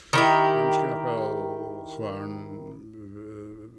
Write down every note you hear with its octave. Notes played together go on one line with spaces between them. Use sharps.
D#3 E4 G4